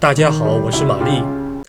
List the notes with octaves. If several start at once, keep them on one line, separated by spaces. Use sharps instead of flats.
D#3
G3
C#2 E4 F#4
C#3 F4 G4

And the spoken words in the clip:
大家好，我是玛丽，